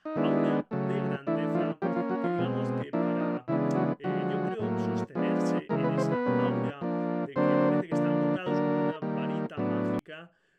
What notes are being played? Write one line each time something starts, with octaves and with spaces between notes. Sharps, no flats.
D#4
D#3 G#3 B3 D4 E4
C#3 F#3 A3
E3 A3 D4 E4
F3 F4
F3 G3 A#3 C#4 G4
F3 F4
F#3 F#4
F3 F4
B2 G#3 C4
F3 A#3 D4 E4
D#4
C#3 E3 G#3 B3 D4 E4
F#3 F#4
D3 F3 F#3 G#3 F#4
A2 F#3 A#3
F3 G#3 B3 D4
C#3 E3 G#3 A#3 A#4
B3 B4
C4 C5
B3 B4
B2 G3 A#3 C#4
F3 A#3 D4
D3 F#3 A#3 C4 D4 C5
D3 F3 A#3 D4
D3 F#3 A#3 D4 A#4
D#3 G3 A#3
A2 F#3 B3 D4